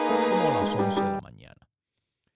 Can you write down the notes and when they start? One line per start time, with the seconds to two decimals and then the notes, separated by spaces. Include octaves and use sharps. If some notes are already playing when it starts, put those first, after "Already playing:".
Already playing: A#3 D#4 G#4 B4
0.09 A3
0.61 G#3
0.79 G3
0.97 G3